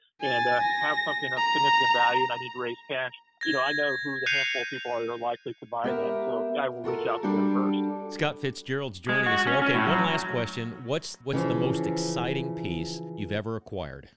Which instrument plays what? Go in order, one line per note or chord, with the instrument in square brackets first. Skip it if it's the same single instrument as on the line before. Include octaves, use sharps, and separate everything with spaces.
[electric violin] G#5 A6
A#6
A#5
[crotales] G#6 A#6
F#6 G6 C7 C#7 D#7 F7
[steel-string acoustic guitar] B3 G4 A#4 E5
F4 F#4 A4 A#4
G3 D4 F#4 G4 A4
[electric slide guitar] G#3
F#4
C#4
C#4
A2
F#3
[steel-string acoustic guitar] C#3 E3 F3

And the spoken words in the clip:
and uh, have something of significant value, and I need to raise cash. You know, I know who the handful of people are that are likely to buy that, so I will reach out to them first. Scott Fitzgerald's joining us here. Okay, one last question. What's what's the most exciting piece you've ever acquired?